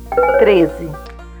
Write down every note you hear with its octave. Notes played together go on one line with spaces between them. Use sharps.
G5
B4
G#5
C5
C#5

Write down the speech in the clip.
13.